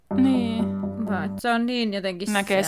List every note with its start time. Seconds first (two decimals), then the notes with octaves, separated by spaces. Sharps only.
0.11 G2
0.34 G2
0.59 G2
0.83 G2
1.07 G2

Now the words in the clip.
Niin. Vaan, se on niin jotenkin Näkee sää.